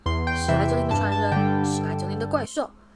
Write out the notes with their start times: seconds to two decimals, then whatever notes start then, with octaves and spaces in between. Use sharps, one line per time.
0.06 E2 C6
0.27 G5
0.48 C3 E3 E5
0.91 G2 A5
1.12 A5
1.32 D3 G3 G5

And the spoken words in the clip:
史莱哲林的传人，史莱哲林的怪兽，